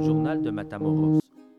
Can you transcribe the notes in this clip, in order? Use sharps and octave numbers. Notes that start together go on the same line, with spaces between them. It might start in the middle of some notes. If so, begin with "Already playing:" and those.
Already playing: D#3
D#3